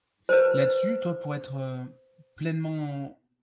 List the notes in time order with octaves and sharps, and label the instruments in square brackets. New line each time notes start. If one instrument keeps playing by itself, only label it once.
[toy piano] B4 C5